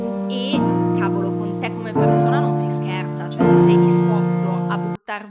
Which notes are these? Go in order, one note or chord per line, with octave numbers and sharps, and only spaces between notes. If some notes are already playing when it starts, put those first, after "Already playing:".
Already playing: G3 A#3
A#2 F3 A#3 D#4
D3 A3 D4 F4
D3 F3 A#3